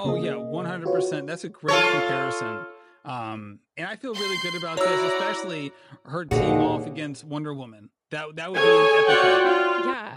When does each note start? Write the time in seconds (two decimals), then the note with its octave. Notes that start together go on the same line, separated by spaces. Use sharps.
0.04 C#3 A#3 G#4 D#5
0.85 F4 F#4 B4 C#5
1.68 F4 A4 C#5
4.14 C6 G6 C7
4.77 E4 F#4 C#5 D5 A#5 E6
6.31 D#2 A#2 D3 D#4 F#4 G#4
8.54 G#4 A4 C#5 G#5
9.06 F4 F#4 C#5 D5 F#5 G5
9.45 F4